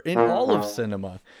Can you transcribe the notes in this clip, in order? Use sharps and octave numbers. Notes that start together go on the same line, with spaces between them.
A#2
G#2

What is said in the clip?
in all of cinema.